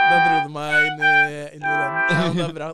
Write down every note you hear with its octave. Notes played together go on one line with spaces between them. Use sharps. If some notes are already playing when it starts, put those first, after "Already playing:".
Already playing: B3 F#4 G5
F#5
G5
A3 C4 E4 G4 G5
G5